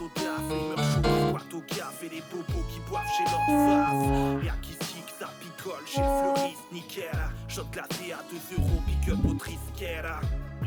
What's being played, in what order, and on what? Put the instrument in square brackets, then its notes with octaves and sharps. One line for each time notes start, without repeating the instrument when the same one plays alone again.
[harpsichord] D#4
D#3 D#6
D2 D4 A4 D5 F#5 D6
D3 D#3 G#3 A#3 F4 C5
[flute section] G#5
[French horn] D4
C#3
[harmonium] C#4
[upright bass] F#2 D#3
C#4
C#2
G2 E3
G#2 C#4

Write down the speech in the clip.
au taf. Les meurs qui squattent au café Les bobos qui boivent chez l'autre faf. Y'a qui que ça picole chez le fleuriste. Nickel. Shot glacé à 2 euros pick up au triskel.